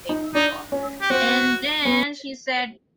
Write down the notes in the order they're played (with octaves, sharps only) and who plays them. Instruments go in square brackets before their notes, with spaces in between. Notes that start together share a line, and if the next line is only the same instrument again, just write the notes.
[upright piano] D#4
[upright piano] D4 [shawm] D#4
[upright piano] C#4
[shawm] G4
[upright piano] C4 [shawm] F#4
[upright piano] B3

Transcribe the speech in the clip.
Thank you po. And then she said,